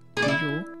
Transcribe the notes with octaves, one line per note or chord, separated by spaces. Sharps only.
G#4
D5
E4